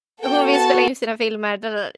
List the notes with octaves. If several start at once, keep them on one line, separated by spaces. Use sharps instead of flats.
B3 F#4 A4 G5
A5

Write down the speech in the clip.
hon vill spela in sina filmer.